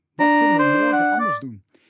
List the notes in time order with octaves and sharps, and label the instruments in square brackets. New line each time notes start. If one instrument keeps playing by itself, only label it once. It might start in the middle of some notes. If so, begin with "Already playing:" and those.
[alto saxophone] D4 [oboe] A#5
[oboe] C5
F#5
D5